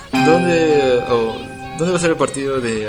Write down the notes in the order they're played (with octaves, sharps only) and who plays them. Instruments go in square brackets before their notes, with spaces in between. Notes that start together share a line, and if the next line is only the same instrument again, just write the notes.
[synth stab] C3 C4 G5 D#7